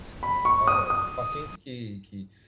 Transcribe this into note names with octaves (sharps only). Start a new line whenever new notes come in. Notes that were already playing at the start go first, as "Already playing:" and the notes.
B5
C#6
D#6
D#6